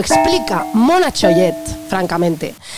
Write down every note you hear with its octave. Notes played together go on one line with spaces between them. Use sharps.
D#4 E5 G5 A#5
F#5
D#4 E5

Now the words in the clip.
explica Mona Choyet, francamente,